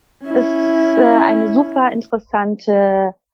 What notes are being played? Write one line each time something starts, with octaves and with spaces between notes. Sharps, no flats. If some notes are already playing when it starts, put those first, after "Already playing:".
C#4 E4